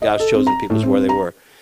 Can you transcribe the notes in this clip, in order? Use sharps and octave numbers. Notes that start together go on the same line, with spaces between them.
D#5
A4
C4
A#5
A2
C4
A#5